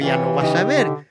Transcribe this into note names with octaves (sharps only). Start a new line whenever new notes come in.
E3 F4 G4 C#5
C#3 D#4 G4
D3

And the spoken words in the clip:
Ya lo vas a ver.